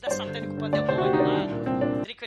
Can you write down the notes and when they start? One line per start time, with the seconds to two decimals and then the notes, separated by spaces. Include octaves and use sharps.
0.07 D5
0.11 G2 C5
0.27 D3
0.42 G2
0.57 D3
0.73 D2 D5
0.89 C3 D#3 C5
0.98 F#4
1.03 D2 G4
1.13 D#4
1.19 C3 D#3 D4
1.35 C2
1.51 A#2
1.66 C2 C4
1.81 A#2 D4